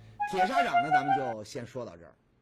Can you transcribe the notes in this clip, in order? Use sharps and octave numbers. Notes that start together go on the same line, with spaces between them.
G#5
F#5
F5
F5
F#5
G5